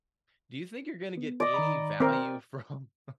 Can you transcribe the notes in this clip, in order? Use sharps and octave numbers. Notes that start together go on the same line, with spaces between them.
B3
D5 D#5
D#3 A#5 B5
C4 A#4